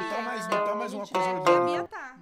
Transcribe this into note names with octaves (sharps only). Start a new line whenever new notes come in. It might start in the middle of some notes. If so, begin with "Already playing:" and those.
Already playing: A3
G#3
F#3
F3